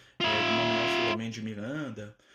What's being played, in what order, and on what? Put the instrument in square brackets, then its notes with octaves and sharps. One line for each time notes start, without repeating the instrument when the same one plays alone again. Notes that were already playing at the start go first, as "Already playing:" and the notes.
[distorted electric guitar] F4 E5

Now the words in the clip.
é, do Manuel Filomeno de Miranda,